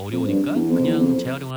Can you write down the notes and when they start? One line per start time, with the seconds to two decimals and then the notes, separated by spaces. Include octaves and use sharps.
0.12 F2
0.26 G2
0.55 E2
0.70 F2
0.84 E2
0.99 F2